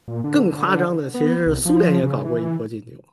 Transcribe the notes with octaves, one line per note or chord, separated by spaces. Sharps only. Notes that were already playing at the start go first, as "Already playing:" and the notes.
A#2
D3
B3
C2
F3
C#3
E3